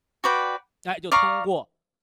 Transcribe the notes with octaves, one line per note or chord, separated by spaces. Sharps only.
F#4 B4 D5 G5
D5 F5 A#5 C#6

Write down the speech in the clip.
哎，就通过